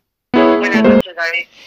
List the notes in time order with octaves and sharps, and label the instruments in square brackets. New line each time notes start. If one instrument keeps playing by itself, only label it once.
[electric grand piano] B3 E4 G#4 C#5
[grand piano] A3
[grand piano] G#3 A#3 [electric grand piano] C5